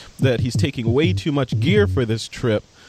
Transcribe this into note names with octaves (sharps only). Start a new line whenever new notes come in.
G#2
F#2
G2
F#2
G2
G#2
A2
G#2
F#2